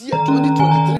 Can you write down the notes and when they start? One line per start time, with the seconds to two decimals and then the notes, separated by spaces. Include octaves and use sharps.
0.12 D#3 A#5
0.28 C#4
0.44 C#4
0.59 D#3 G#5
0.71 A#5
0.75 D#3